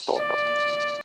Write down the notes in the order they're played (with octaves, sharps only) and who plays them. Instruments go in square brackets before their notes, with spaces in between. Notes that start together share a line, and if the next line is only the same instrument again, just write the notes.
[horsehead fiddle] D5